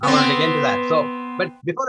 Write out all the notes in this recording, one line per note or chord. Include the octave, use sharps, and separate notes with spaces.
B3 C4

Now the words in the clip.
I want to dig into that. So, but before